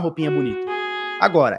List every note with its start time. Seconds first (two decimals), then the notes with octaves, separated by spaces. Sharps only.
0.19 F#4
0.68 G#4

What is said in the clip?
roupinha bonita. Agora,